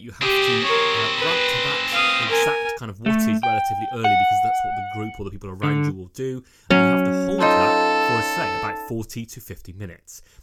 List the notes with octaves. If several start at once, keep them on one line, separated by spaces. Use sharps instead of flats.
C4 G4 G#4
A#4 C#5
B4
F5 D#6
A#4 G#5
A3
G5
F#5
D3
F#3 C#4
D#4 F4 A4 C5